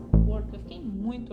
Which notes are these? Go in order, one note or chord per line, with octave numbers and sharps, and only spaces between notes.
A1